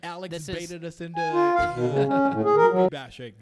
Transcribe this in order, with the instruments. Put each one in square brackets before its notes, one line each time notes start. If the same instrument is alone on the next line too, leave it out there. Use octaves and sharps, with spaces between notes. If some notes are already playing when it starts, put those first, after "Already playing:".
[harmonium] G#5
F4
F5
B2
C#3
C#4
A2
G#4
A#4
F#3